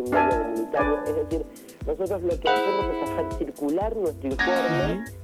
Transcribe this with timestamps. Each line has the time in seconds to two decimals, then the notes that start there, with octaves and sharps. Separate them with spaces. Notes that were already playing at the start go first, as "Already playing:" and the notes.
0.12 D4 A#4 E5 G#5 A5
0.76 D4 B4 D5 G#5
2.47 E4 G#4 C5 F#5 B5
4.39 A#3 C#4 D#4 F#5 D6 G#6 A#6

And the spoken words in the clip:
un medio comunitario. Es decir, nosotros lo que hacemos es hacer circular nuestro informe.